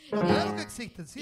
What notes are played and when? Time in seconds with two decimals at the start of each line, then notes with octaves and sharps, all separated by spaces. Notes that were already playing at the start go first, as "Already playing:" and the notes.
0.12 G#3
0.21 F3
0.29 G#2